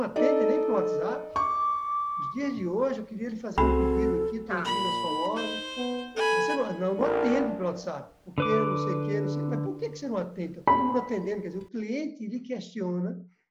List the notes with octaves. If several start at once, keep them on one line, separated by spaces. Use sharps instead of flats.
D#4 A4 D5 D#5
C#6 D6
C2 C4 F#4 G#4 A4 B5
A#2 B5
D#4
C5
B3
A4 G#5 B5
A1 D4 A#4
D3 B4 D6
B5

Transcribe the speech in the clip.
atende nem pelo WhatsApp? Os dias de hoje, eu queria lhe fazer um pedido aqui, estou tá. na sua loja. Você não, não, não atendo pelo WhatsApp, porque não sei o quê, não sei. Mas por que, que você não atende? Está todo mundo atendendo. Quer dizer, o cliente lhe questiona